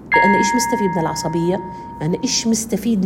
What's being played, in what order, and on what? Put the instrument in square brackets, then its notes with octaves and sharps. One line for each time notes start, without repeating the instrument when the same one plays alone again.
[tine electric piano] A#5 G#6 C7